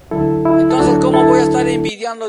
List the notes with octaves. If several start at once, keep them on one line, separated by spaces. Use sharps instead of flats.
D2 D3 F#3 E4 A4
E4
A4
D2 D3 F#3 D4 F#4
E4 A4